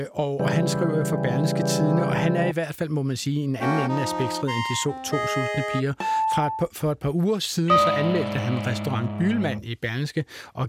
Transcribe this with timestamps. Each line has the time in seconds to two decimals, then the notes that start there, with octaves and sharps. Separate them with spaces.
0.40 C#3 E3 G3
3.61 A3 A#3 C#4 F#4 G5
3.88 F3 D#4
4.48 A#5 C6
4.88 C4
5.12 G#4 D#5
6.00 A5
7.70 G#2 E4 D5 D#6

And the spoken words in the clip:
Øh, og han skriver for Berlingske Tidene, og han er i hvert fald, må man sige, en anden ende af spektret, end de så to sultne piger. Fra et, for et par uger siden, så anmeldte han restaurant Bylmand i Berlingske, og